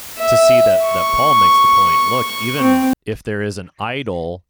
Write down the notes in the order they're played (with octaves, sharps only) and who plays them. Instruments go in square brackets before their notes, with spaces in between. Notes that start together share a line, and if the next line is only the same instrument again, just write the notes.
[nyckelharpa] E5
C#6
C4